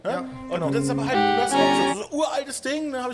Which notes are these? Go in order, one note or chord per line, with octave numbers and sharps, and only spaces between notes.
C4
C#3
G#2 G#3 G4 F#5
G1 C#4 G4 C#5 D5 G#5 A#5